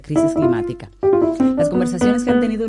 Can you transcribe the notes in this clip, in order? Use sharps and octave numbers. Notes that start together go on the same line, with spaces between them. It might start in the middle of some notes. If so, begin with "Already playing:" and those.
E4
E4
F4
G4
F4
E4
C4
D4
B3
B3
B3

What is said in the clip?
crisis climática. Las conversaciones que han tenido